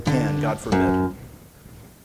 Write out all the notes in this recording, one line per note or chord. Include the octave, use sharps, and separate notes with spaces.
D3
F#2